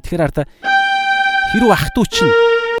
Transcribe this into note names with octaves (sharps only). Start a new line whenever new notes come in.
G5
A#4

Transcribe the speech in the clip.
Тэгэхээр арда хэрв ах トゥ чинь